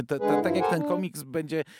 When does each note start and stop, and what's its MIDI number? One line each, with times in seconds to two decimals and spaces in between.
0.20 0.39 50
0.20 0.39 56
0.20 0.39 68
0.20 0.39 71
0.40 0.58 43
0.40 0.58 53
0.40 0.58 64
0.60 0.71 67
0.60 0.71 69
0.60 0.71 70
0.60 0.71 72
0.60 0.71 78
0.60 0.71 80
0.76 0.97 62